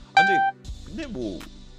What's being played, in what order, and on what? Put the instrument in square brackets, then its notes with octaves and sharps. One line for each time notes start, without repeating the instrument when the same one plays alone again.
[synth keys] G5